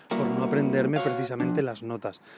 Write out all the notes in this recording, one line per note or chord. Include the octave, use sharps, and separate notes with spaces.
G3 A#3 B3 E4 F#4 A#4
F#4 C#5 F5
F3 D4